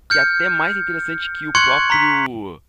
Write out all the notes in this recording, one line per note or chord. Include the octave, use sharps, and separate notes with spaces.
F6 G6 C#7
C6 C#6 F#6 G#6 C#7 F#7
A#5 C6 B6